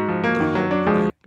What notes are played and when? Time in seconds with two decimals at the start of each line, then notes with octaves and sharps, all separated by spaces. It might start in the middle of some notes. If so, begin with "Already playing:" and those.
Already playing: G#2 F#4
0.09 F3
0.24 A#3
0.40 D#3
0.55 F#3
0.71 D4
0.87 F3 G#3